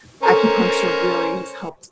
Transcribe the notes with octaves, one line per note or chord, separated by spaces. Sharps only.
C#4 A4 A#4 C5 A#5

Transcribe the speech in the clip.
acupuncture really has helped